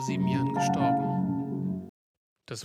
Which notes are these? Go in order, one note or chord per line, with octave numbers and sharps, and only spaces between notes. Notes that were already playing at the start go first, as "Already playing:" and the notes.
Already playing: A#5
F#2
C#3
F#2 F5 A5
F#5
C#3 F5 A5
F#2
C#3
F#2